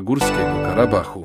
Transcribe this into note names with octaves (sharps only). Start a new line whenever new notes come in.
G1 D3 D4 B4 F#5 E7